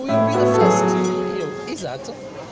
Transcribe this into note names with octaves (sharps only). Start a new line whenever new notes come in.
A2 E4
B3 F#4
A4
F#3 G#4